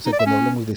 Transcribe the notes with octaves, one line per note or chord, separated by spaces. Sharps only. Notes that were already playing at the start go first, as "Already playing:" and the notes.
D#4
D5
E5
C#4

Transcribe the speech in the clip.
sea, cuando hablamos de